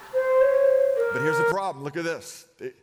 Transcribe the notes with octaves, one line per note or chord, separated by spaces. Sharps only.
C5
C#5
A#4